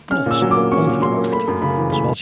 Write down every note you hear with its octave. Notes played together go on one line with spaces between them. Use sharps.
C#4 F6
A#2 E6
F#3
D6
A#3
C#4 C#6
A#2
F#3 C6
A#3
A3 B5
F#2
C#3 B5
E3
A3 B5